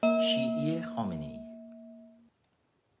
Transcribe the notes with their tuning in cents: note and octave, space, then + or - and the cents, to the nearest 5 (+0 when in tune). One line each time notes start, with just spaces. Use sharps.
A#3 +0 E5 -35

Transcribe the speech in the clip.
شیعی خامنه ای